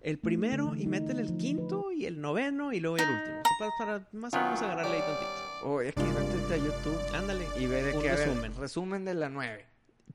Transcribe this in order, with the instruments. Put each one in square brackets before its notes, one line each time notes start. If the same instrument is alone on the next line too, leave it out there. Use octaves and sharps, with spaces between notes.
[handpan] A3
D#4
D3
E3
D#4
F3
B4
[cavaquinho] D#4
A#5
[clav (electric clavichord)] F#2 D#3 B3 [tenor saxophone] F#3 [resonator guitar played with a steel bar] F4
[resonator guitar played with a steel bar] G3 C#5 [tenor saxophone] D5
[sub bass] F#1 [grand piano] G2 G#3 A#3 [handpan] C3 G3 F4 [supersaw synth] D5